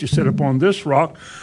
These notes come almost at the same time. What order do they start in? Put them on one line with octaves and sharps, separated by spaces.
D3 A3 G3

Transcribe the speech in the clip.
He said, Upon this rock